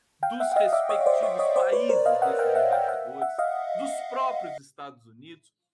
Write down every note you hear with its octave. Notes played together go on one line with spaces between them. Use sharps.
F5 G5
E5 F#5
F#5
D#5 F5
D5 E5
C#5 D#5
C#5
C5 D5
C#5 D#5
C#5 D#5
C5 D5
B4 C#5
A#4 C5
D#5 F5
E5 F#5
F5 G5
E5 F#5
F5 G5
E5 F#5
E5 F#5
D#5 F5